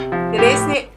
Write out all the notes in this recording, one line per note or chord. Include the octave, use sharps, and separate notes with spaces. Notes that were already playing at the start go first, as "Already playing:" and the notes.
Already playing: C3
F3
A2 G4